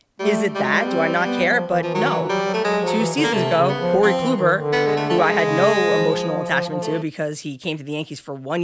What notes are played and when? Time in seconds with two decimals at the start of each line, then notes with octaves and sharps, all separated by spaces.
0.19 G3 A3
0.55 G3 G#3
0.64 F#3
0.74 G3
0.83 B3
0.90 C4
1.25 B3
1.48 F3
1.71 E3
1.83 E3 F3
1.94 D#3 F#3
2.11 E3
2.28 F#3 G3
2.46 F#3
2.54 A3
2.64 F#3 G#3
2.81 F3
2.86 F#3
2.98 E3
3.16 D3
3.24 A#3
3.33 C3 A3
3.56 C#3
3.69 B3
3.80 F3
4.03 F3 C4
4.21 E3
4.38 D#3
4.55 D3
4.73 B3
4.87 G#3
4.97 A3
5.10 A3
5.19 G#3
5.43 C#3
5.77 F3
6.82 A3